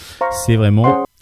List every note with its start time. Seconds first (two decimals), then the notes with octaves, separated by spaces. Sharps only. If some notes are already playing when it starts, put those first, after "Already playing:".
0.21 C5 F5 A#5 C#6
0.84 C#4 G#4 C5 F#5 C6